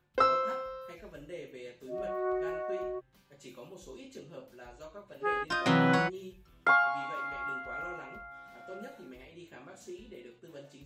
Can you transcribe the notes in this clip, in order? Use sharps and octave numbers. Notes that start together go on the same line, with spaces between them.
C5 E6
F#4 D#5
G#4
F4 D#5 G6
C3 E3 F#3 B4
C#5 F#5
F5 G#5 C#6